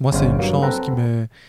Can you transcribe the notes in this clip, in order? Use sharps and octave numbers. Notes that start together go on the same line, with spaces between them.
G1 C#3 C5 F5
G2 F#3 A#3
C4 A4 B4 F#5 A#5